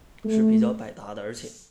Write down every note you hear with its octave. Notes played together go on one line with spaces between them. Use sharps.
A3